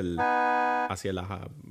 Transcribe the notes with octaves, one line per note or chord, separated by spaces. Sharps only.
B3 D#4 B4 G#5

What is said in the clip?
el, hacia la,